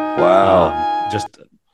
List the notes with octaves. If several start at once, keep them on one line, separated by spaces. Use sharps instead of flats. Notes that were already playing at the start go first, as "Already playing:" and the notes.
Already playing: D#4 G#5
F4
G#5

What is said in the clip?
Wow. Um, just